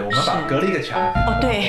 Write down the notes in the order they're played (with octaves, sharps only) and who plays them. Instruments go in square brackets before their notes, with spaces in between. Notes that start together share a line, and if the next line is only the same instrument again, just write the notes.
[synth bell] E6 A#6
[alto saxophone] E4
[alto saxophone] F#3 [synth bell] A5
[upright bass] A#1 D3 [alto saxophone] F5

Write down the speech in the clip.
我们把隔了一个墙。哦，对。